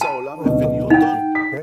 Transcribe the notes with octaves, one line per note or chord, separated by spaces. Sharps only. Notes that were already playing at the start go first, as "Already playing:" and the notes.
A5
D1 B2
D#4 F#5 G5
B6